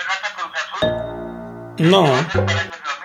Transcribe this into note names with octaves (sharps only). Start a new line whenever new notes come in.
A#1 D#5
G2 F#4 C5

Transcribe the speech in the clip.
No.